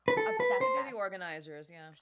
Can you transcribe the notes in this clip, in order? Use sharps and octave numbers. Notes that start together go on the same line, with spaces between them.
B4
A4
B4
C5